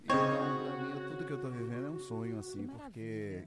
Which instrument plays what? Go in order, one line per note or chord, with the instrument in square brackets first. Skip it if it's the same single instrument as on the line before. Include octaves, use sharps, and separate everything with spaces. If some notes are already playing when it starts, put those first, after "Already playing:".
[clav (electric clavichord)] C#3 C4 [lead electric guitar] D#4 [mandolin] C#5
[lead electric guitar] F#4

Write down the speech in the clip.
Então, pra mim, eu- tudo que eu tô vivendo é um sonho, assim, Que porque